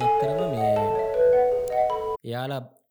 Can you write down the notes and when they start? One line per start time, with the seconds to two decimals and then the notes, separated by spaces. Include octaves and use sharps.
0.01 A4 G#5
0.20 C#5 E5
0.39 G#4
0.57 D#5 F#5
0.76 A4 A5
0.95 C#5 E5
1.14 B4
1.33 F#5
1.52 G#4
1.70 D#5 F#5
1.90 A4 B5